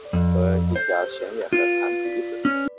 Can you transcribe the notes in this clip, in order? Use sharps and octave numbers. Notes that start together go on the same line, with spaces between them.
F2
C5
F4
C#4